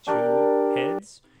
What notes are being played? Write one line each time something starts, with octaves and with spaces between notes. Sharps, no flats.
D4 G4 A#4 D5